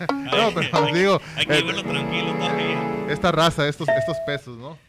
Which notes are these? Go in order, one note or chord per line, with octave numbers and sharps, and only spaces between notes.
C#4
B3 G#4 D5
D4 A#4
E3
C#3 E3 G3 A#3 G#4 A4
E5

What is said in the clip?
no, pero digo... hay que verlo tranquilo todavía. Eh, esta raza, estos, estos pesos, ¿no?